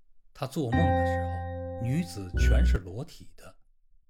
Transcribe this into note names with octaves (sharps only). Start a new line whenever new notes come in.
F2 C4 C5 G5 A#6
B1 E2 F#6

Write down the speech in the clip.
他做梦的时候，女子全是裸体的。